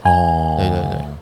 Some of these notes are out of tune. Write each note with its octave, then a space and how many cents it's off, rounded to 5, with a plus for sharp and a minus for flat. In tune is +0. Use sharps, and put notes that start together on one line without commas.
G#5 -20